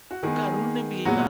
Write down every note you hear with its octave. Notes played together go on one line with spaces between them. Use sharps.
F#4
D#3 G#3 B3 G#4
A#2 F#3 G#3 B3 F#4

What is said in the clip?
کارون نے بھی یہی کہا